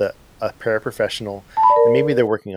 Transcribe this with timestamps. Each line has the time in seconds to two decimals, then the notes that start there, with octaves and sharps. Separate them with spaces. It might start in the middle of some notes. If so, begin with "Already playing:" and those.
1.57 A5
1.63 B5
1.70 D5
1.76 A#4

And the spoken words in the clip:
a, a paraprofessional, and maybe they're working